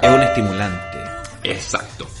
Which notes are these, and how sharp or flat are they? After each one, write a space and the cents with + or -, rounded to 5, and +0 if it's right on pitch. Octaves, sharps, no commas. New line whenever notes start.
D5 +0 F5 -45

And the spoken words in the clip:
es un estimulante. Exacto.